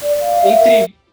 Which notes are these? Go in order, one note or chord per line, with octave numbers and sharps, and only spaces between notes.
D5
F5
E5
A#4